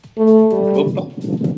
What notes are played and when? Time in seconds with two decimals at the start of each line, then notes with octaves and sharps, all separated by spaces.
0.17 A3
0.52 G3